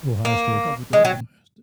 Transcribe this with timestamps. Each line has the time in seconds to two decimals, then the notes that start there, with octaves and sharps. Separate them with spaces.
0.25 A#3
0.93 G#3
1.05 F#3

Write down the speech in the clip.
Ohio Han State. kom fra Georgia.